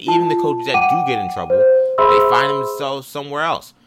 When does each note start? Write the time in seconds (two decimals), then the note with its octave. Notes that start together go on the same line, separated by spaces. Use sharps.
0.07 F4 A5
0.74 F#5 G5 D6 D#7
1.50 C5
1.98 G#4 C5 E5 B5 C6 E6